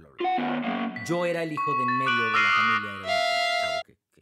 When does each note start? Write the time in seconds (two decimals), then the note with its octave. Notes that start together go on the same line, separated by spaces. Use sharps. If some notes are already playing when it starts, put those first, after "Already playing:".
0.21 F4 F#5
0.38 D#3 B3
0.64 F#3 A#3
0.96 B6
1.57 C#6
1.88 A6
2.06 D6 F#6 D7 F#7
2.34 D6 E6 F6 A#6 C7 D#7
2.53 D#6
3.04 E5 F5